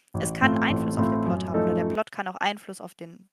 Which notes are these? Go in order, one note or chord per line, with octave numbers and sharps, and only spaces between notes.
A1
A2 A3 C4 F4
A1
A2 A3 C4 F4
F#2
F3 A3 D#4 A4